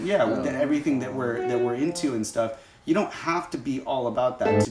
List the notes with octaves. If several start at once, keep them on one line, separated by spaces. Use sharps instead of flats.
C3
G#2
F#4
F3
G#2 A3 A4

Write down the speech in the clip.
Yeah, with Yeah. the, everything that we're that we're into and stuff. You don't have to be all about that to